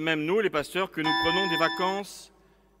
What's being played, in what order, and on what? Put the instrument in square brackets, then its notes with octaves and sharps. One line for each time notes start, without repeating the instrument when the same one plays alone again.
[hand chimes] E4 G5 B5 [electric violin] A6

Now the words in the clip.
même nous, les pasteurs, que nous prenons des vacances